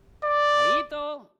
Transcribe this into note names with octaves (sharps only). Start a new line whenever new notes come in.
D5